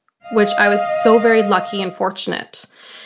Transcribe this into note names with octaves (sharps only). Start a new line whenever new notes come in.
D#5 F5